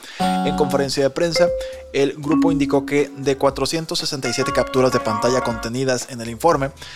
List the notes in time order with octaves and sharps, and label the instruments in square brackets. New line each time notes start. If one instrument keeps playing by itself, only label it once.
[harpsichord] F#3 C#4
[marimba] C5
C#4
[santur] F5
C#4
C#6
C#4
A#3
C#5
F5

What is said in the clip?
En conferencia de prensa, el grupo indicó que de 467 capturas de pantalla contenidas en el informe,